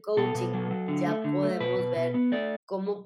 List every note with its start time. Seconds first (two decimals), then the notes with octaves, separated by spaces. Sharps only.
0.17 B2 A4
0.35 B2
0.54 F#3
0.71 F#3
0.88 D3
1.06 A3
1.24 D3
1.43 A3
1.60 B2 B4
1.78 B2
1.96 B2
2.14 B3
2.32 A3 D5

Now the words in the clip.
coaching ya podemos ver cómo